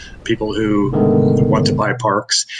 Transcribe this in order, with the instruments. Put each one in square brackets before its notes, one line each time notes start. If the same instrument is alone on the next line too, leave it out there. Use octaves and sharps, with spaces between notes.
[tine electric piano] G#2 D3 D#3 G#3 A3 B3